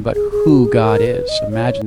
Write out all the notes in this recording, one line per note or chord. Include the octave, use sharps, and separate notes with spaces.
G#4
G#4
F#4
G#4
A#4
B4
D#5
C#5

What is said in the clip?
but who God is. Imagine